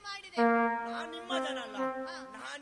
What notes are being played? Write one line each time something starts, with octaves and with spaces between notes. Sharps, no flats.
A#3
C4
C4